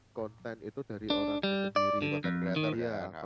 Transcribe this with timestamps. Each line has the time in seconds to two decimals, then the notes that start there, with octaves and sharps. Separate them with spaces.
1.10 D4
1.43 G3
1.76 D5
2.02 D3
2.24 F2
2.56 D#3